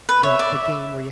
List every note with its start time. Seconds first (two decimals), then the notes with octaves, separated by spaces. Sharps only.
0.09 B4
0.23 C#5 E5
0.39 D5